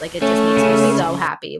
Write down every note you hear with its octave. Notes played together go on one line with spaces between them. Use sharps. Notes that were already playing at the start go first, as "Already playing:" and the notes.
A3 C#4
C#3